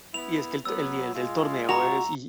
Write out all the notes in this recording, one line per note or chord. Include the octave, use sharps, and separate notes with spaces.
B3 E4 F7
F#3 B3 E6
G#3 F4
F#4 A#5 F7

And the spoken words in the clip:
Y es que el, el nivel del torneo es. Y,